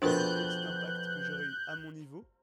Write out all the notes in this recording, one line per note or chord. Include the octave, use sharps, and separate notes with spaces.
F2 B2 D4 F4 A#4 F#6 G6